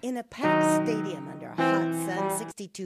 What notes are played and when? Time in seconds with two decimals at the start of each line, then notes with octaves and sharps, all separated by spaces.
0.43 D#3 F#3 D#4
1.58 E3 C4
2.16 G3